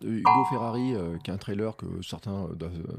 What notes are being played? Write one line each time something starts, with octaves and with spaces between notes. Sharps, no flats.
F#5 G#5 A#5 B5 C#6 D6